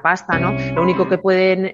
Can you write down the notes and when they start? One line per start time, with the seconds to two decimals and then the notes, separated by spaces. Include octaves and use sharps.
0.32 C2 C#4
0.76 B5 C6
0.93 C3 G3 G#3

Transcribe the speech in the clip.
pasta, ¿no? Lo único que pueden,